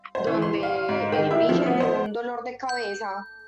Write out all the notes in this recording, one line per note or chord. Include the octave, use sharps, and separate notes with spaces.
C5
E3
C6
F5
G#2
D#3
E4
F3
B3
C5